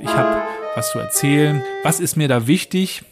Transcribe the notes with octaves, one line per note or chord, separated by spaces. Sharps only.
G#3 A3 E4 F4 G#4
A4
D#5
G4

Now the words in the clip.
ich habe was zu erzählen. Was ist mir da wichtig?